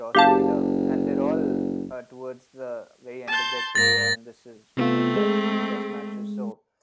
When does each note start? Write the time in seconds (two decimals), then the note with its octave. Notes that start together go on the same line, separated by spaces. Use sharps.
0.15 F#1 G4 F5 A5
3.28 A5 C6 G6
3.75 G#2 A#3 A6 A#6
4.77 C3 A3 B3 C4 F4
5.16 G#3